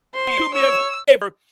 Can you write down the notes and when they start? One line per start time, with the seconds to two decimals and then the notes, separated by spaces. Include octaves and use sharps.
0.14 C5 C6
0.53 C#5 E6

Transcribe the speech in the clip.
you to do me a favor.